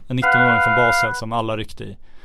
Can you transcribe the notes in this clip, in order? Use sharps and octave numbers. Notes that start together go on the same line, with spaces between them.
B4 F5 F#5